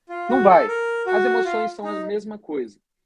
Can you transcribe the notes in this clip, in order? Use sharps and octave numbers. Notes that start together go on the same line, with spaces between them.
F4
F#4
A4
A#4
F#4
F4
D#4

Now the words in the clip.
Não vai. As emoções são a mesma coisa.